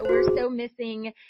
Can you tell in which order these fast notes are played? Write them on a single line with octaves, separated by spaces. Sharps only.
C5 F#4 G#4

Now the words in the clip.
We're so missing